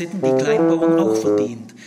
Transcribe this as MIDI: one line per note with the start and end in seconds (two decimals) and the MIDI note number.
0.22 0.40 48
0.47 0.54 57
0.58 0.73 52
0.81 1.01 52
1.04 1.18 45
1.25 1.42 44